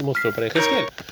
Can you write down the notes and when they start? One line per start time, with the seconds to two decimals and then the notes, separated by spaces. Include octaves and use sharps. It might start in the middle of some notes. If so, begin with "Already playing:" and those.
0.15 F6 B6 C7
0.55 D#4 A#4 C#5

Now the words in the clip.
mostrou para Ezequiel.